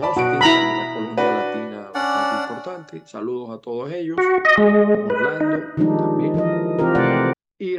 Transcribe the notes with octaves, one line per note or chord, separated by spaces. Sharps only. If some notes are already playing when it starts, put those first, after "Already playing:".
D5 A5 B5
B2 F#4 D7
E4 A#5 B5
D4 F#4 B4
C#4 D4 D5 F#5
F#4
D#5
G#3
B4
D#4
D#3 F3 G3 G#3 D4 D#4
E3 F3 A#4 D#5
E3 C4 F4 G4 A#4
C3 A3 C5 D5 F#5